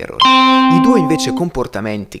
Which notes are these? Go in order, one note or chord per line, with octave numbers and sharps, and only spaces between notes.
C4 C6